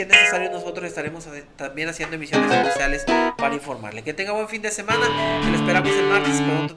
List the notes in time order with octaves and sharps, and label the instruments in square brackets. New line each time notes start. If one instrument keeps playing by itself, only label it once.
[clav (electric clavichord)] G#4 B4 D#5 F5
[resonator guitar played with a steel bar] G#3 C4 D4 G#4
G#3 B3 F4 C5 F#5
G#4 B4 F5
C#5
B3 E4 F#4 A#4
A#3
[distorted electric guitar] D3 B5 [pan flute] A4
[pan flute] E5
A3
[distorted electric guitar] D3 [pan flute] G4
[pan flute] C#4